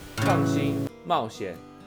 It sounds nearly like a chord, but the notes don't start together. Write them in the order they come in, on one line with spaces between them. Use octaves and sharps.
A2 C#3 F#3 E3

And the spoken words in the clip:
创新、冒险。